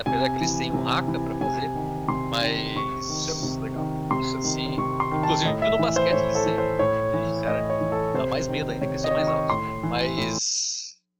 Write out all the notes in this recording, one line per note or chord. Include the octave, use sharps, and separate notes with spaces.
C3 G#5
E3
C3
E3
C3 G#5
D#3
C3 C6
D#3
C3 C#6
D#3
C3
D#3
C3 C6
D#3
C3 C#6
C6
D#3
A5
A2 D#5
E5
E3
C5
A2 C#5
A4
E3
C5
A2 C#5
E3
A2 D#5
C#5
E3
A4
C3 C5
D#3
C3 C#5
D#5
C#5
D#3 D#5
C#6
A2 C6
E3
A2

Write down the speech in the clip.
Apesar que eles têm o Haka para fazer, mas Isso é muito legal. Isso é muito sim, legal. inclusive no basquete eles têm, né? Sim, Os caras dá mais medo ainda que eles são mais altos. Mas